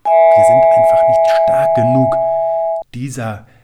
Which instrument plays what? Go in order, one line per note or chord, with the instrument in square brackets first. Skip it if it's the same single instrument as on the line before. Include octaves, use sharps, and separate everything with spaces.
[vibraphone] E5 G#5